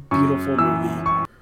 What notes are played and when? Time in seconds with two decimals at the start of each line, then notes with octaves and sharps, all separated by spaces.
0.11 F#2 C#6
0.58 E3 E6
1.06 C#6